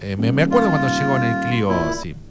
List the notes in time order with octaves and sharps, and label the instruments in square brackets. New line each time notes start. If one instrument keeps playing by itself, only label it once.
[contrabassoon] D#1
[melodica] F4
[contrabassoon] A#2 [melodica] E4